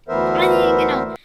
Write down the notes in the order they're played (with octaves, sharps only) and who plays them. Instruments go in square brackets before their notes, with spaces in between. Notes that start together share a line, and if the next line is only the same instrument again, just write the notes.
[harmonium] D2 E3 B3 A#4 C5 E5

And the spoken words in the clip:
Ah, nee, genau.